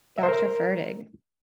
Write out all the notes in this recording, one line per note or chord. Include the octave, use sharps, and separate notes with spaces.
E5
C5
A#4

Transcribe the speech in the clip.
Dr. Ferdig.